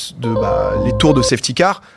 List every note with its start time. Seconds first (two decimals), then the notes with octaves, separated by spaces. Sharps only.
0.24 A#4
0.35 A#1 C5
0.76 G#2
1.07 C5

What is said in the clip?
de bah, les tours de safety car.